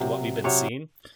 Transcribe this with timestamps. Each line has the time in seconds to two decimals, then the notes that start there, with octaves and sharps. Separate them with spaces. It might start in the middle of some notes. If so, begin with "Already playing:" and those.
Already playing: C3 F#3
0.44 C3 F#3 C#5